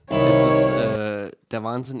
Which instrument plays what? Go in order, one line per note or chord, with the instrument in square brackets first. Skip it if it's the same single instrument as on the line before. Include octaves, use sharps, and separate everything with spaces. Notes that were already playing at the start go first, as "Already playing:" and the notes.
[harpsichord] C2 E4 [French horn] D#3 [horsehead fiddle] C#5